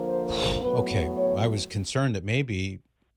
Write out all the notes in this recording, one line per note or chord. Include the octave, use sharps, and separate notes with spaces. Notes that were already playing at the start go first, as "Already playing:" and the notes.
Already playing: D3 F3 A#3
C5
A2 F#3 B3 B4
C#5